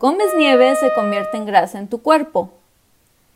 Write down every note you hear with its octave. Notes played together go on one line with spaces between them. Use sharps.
D#5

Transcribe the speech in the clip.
comes nieve se convierte en grasa en tu cuerpo.